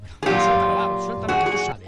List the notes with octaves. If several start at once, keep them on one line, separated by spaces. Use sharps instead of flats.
G#4
A#2 F#3 F4 G4
F#4 G#4
F#4 G#4